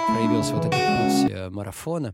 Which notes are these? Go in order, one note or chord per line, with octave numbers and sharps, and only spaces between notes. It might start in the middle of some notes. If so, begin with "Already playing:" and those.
Already playing: E4
A3
D4
C#3
E3
C#3 F#4
G#3
C#4